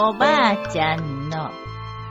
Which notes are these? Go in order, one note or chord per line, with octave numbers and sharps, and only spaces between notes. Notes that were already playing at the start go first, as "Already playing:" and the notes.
A3 D5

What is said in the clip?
おばあちゃんの